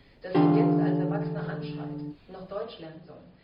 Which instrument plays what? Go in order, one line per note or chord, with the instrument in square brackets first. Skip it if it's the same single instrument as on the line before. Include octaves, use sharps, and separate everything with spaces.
[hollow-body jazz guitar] D3 E3 D4 F4 G4 F5